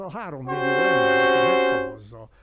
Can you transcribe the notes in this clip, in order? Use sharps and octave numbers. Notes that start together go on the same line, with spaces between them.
C4 C#4 F#4 G4 C5